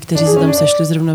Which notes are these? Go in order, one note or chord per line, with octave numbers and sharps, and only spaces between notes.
D4
G#4
C#4
D4
D5